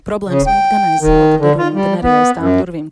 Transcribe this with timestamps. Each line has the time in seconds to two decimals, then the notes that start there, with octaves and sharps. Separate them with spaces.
0.28 C#3
0.47 G5
1.00 D#3
1.40 D3
1.58 F4
1.74 G3
2.02 B3
2.38 F#2